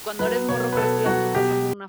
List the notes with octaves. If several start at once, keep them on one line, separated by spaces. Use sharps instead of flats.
F#3 B4
B2 C#5
B4
B2 A4
F#3 F#4
B2 G4